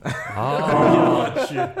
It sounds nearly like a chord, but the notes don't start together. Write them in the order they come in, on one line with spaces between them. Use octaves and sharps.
D3 B2 D#3 E4 F3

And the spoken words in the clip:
啊我去，